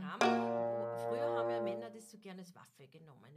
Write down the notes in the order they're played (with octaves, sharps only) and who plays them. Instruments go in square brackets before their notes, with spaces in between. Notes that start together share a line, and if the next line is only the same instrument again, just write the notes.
[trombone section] A#2 [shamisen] A#3 F#4 A#4